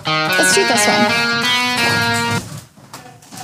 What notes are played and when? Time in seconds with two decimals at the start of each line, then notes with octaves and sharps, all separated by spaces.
0.07 D#3
0.29 F#3
0.52 A#3
0.75 G#3
1.09 A#3
1.43 B3
1.78 A#3